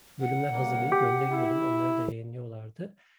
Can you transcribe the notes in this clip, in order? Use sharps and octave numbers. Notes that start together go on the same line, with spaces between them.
F#5
C#3 G3 A#3
G4
E4